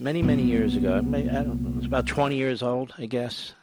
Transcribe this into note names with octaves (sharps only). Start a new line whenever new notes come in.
C2 A#2 F#3 B3